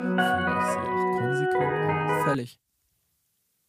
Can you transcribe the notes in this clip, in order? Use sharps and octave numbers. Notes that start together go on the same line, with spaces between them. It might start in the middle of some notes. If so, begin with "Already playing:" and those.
Already playing: F#3 B3
C#5 F#5
F#5
B4 D#5
D#5
C#5
F#4 B4
F#4
B4
D#3 B3 D#4 G#4
D#4 G#4
B4
D#4 G#4